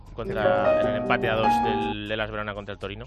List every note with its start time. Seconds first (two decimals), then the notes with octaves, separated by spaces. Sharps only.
0.25 G3
0.44 B2 C#5
0.64 B3 D#5
0.84 B2
1.04 G3
1.23 B2
1.43 A#3 G#5
1.63 G4